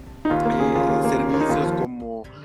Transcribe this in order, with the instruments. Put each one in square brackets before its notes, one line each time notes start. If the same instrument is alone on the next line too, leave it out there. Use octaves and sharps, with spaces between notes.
[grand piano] D#4
D#2 F4
A#3
C#3 G#4
D#2 F4
D#2
A#3
C#3
D#2
D#4
D#2 F4
F3